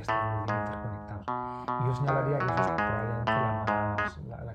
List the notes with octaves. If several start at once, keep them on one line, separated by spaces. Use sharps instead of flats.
A2 A3
G#2 G#3
B2
B2
D#2 D#3
F#3
E2 E3
F#2 F#3
E2 E3
G#2 G#3
A2 A3
G#2 G#3
G#3